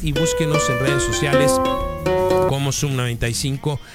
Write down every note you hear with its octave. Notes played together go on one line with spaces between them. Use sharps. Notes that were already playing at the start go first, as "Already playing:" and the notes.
B4
D5
F4
G5
C4
C#5
F#3
F#3